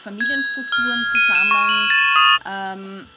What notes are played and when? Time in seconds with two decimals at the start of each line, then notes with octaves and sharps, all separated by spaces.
0.21 G#6
0.72 F6
1.15 D#7
1.35 E7
1.51 C#6
1.69 F#7
1.90 A6
2.16 D#6